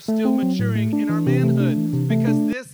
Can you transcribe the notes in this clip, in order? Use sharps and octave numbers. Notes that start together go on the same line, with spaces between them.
A3
C4
F#3
A2
A3
D4
E3
C3
A3
D4
E3
C3
A3
D4